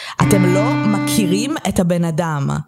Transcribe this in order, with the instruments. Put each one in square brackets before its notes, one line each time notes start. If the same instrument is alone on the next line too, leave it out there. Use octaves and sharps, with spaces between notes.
[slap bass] C3 [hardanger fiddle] D4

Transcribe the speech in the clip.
אתם לא מכירים את הבן אדם.